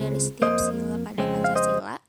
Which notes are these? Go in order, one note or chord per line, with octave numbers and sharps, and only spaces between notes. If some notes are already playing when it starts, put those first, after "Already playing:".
Already playing: C#2 C#3 G#3 C4
F2 D#3 A#3 C5 D#5
F2 C#3 G#3 C4
F5
C5 D#5